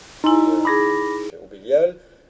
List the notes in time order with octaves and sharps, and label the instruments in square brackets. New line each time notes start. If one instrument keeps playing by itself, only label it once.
[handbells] D#4 [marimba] E4 G#5 C6
[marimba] D#4 G#4 [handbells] B5 D6 A#6